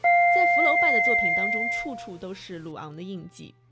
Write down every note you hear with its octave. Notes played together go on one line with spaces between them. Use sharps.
F5 C7